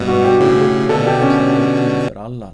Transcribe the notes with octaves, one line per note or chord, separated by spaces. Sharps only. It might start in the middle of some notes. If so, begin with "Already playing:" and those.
Already playing: G2 B2
F#4
G4
A2 C#3
B2 D3 A4
G4
C#4